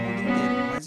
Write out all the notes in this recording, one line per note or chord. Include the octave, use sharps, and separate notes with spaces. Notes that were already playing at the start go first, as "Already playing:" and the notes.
Already playing: A#2 G3
B3 C#4